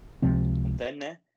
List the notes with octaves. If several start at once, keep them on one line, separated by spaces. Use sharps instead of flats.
C#2 C3 F3 C4